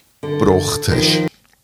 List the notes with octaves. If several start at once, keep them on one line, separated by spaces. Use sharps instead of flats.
D3
D#3 F3 A#4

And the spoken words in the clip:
gebracht hast.